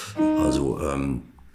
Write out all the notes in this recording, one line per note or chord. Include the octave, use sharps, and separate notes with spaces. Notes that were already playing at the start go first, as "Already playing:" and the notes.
D#4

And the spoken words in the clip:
Also ähm,